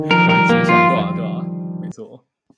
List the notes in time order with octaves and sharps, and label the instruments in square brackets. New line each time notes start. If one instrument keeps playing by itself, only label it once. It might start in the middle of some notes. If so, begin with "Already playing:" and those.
Already playing: [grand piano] D3 D#3
[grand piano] F3 [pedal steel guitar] A#4
[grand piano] G3
[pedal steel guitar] A#4
[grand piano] F3
[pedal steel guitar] A#3
F4